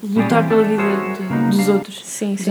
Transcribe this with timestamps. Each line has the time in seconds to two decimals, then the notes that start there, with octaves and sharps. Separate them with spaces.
0.16 A#2 G3 C#4 G4 G#4 D5
0.30 E3 C4 G4
0.50 A3 D4 A4
0.78 F#4 G#4 A#4 C5 C#5 E5
1.30 C#3 A#3 B3 D#4
1.59 D4 F5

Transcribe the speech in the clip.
lutar pela vida de, dos outros, sim, dos sim.